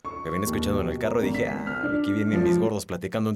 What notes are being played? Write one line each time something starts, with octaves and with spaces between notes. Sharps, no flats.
C#6
D#2
B2
A#4
G#1
B6
F6
D4
F3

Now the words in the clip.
que venía escuchando en el carro y dije, ah, aquí vienen mis gordos platicando un